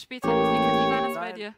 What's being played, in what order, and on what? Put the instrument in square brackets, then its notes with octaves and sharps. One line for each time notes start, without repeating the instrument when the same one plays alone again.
[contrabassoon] A1 [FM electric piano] A#3 G4 [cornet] C#5 [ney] G5